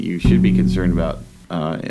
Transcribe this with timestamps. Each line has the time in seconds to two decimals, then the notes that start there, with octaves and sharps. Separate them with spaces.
0.25 D#1 F#3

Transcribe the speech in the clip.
you should be concerned about uh,